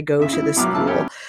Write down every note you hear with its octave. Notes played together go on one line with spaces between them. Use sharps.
C#3 E5
E4
A#1 B2 F#3 D6 F6
C#3 A5 E6
C#4 G4 C#5